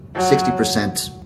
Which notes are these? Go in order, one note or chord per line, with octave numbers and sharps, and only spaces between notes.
F#3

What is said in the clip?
60%